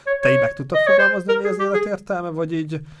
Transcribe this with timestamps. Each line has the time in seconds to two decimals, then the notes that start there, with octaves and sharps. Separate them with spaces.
0.07 C#5
0.22 C#5
0.74 D#5
0.87 C#5
0.99 C5
1.29 A#4
1.45 G#4
1.59 G4
1.74 G#4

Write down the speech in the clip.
te így meg tudtad fogalmazni, mi az élet értelme, vagy így